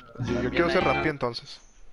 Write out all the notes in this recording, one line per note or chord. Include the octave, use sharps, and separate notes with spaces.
C2 C#4
F4
C#2 D3 A4 E5 G5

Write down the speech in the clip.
Yo, quiero ser Rapid entonces.